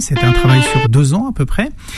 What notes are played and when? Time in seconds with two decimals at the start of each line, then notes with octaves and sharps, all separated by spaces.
0.17 F4
0.49 D4
0.67 A4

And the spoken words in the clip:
C'était un travail sur deux ans à peu près.